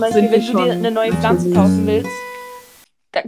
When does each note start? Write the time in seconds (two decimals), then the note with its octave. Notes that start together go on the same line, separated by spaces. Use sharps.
0.11 F4
1.11 E2
1.55 F#2
2.04 B4